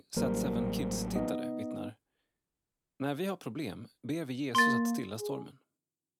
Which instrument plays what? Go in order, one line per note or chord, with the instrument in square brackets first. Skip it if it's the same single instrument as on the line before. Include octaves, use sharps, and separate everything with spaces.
[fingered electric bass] A1 F#3 A#3 [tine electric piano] G3 A#4 C5
[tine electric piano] B3 D#4 D#5
[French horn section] A#3 [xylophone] C6 A6
[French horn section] G#4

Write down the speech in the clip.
Sat7 Kids-tittare vittnar När vi har problem ber vi Jesus att stilla stormen.